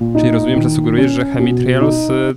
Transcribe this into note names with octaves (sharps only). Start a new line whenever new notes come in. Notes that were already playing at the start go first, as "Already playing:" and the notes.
Already playing: A#2
D#4
D#3
C#4
B2
D#4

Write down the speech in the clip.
Czyli rozumiem, że sugerujesz, że chemitrails